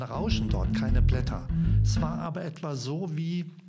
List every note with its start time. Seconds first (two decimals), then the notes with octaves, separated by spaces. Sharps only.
0.15 D2
0.31 A2
0.49 A#1
0.64 A2
0.88 E1
1.12 A#2
1.27 C4
1.49 E3
1.64 G#1
1.96 A#3